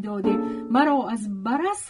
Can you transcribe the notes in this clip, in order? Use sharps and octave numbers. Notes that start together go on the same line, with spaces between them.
A#3 C#4 D4 G#4 A4